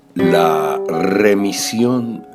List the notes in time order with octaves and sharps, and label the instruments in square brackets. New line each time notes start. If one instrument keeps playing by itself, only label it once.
[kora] G3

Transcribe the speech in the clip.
la remisión